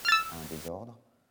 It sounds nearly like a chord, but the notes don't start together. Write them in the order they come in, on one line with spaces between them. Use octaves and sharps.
F6 A6 E6